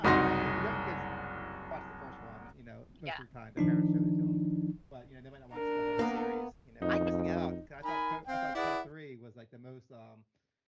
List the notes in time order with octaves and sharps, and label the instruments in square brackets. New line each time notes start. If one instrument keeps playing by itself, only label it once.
[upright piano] F#1 C2 D#4 F#4 C6 A#6
[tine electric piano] D#3 F3 D4 D#4
[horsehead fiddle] D4 A#4
[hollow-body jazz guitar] A#3 B3
[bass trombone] F2 [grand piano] D#4
[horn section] D#4 A#4 G#5 B5
C4 F5 G5
E4 G#4 B4 D5 F#5